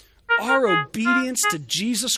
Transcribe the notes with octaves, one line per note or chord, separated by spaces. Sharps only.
A#4
A#4
G#4
F4
G#4